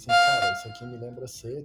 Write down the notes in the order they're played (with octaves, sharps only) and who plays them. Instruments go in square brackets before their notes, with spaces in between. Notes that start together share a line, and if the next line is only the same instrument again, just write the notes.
[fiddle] F5